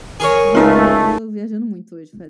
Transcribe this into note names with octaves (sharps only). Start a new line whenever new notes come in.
G#4 A#4 C#5
C#2 A3 D#4 F4